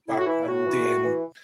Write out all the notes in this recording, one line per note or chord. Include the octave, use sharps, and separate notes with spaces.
A2 E4
F#4
E3 E4
A2 F#4
E3
A2
E3